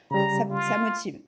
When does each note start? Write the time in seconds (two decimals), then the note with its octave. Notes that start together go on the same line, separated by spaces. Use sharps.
0.11 C#3 G3 A#5
0.50 F4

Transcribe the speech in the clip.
ça, motive.